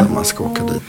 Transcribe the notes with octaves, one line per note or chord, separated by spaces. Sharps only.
G#3
A#3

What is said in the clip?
om man ska åka dit.